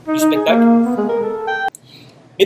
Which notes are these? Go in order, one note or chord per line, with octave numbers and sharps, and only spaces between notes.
D#4
D#4
G#4
A#3
B3
G#3
A#4
A4
G5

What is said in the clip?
du spectacle. Mais